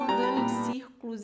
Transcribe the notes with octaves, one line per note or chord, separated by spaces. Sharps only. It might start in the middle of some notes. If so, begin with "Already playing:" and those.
Already playing: B3 G5 A5
G3 A#5
B5
A#2 A#5